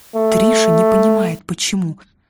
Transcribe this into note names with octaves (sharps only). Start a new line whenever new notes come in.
A3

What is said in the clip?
Триша не понимает, почему,